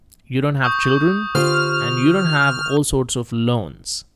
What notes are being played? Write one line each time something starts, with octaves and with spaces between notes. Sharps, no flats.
C#6 D#6 G6
D3 F4 G4 C5 F6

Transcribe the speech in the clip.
you don't have children, and you don't have all sorts of loans.